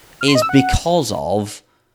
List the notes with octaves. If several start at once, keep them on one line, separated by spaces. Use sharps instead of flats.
F6
C6
D#5
E6
F#5